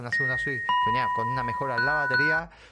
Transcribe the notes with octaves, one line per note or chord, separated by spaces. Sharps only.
A#6
B5
F#6
F#6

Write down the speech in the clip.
Una segunda Switch que venía con una mejora en la batería,